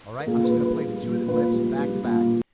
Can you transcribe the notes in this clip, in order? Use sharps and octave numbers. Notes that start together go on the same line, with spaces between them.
A#4
A#2 G#4
B4
G3
B4
G3
A#2
A#2 B4
G3
G3
A#2